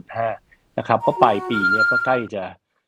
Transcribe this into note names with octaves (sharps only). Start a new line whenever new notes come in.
A#5
F#4
F6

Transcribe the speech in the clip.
0.5 นะครับ เพราะปลายปีเนี่ยก็ใกล้จะ